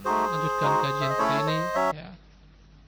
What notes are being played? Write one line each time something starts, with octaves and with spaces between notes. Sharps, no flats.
A3 D#4 F#4 G#4 C5
G#3 D#4 F#4
E5
D#5
A3 C#4 E4 A4 C#5
C5 D#5
F#3 C#4 C#5 E5